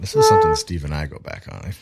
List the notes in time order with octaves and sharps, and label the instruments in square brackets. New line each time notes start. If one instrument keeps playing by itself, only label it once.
[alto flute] A4